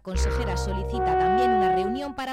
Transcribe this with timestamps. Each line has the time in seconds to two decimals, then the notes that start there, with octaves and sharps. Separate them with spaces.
0.15 C2 A#4
0.94 F#4